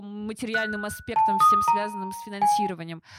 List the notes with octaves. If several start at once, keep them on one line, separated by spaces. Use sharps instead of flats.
F#6
A5
D#6
A#5
G#5